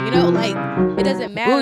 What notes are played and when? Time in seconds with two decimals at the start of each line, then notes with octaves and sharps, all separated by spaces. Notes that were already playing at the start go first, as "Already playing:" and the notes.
Already playing: C3
0.14 E3 F3
0.35 G3
0.56 C#3
0.77 D#3 F#3
0.97 F#3 G3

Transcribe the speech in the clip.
You know, like it doesn't matter.